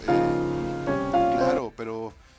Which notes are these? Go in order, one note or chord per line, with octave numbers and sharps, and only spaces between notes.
C#3 F3 A#3 D#4 F4 F5
C3 G3 C#4 C#5
F4 F5
C4 C5